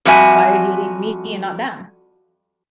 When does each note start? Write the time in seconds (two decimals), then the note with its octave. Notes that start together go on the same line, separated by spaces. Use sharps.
0.05 F2 G3 F#4 E5 G#5